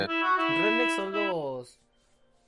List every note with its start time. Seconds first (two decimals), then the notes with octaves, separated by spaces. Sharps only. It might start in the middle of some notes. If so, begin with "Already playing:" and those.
0.09 E4
0.23 F#4
0.38 E4
1.13 E4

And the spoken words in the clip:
en- rednecks son los,